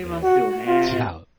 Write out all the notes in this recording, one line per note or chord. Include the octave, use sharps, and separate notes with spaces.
F#4
F4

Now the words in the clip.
違いますよね。違う。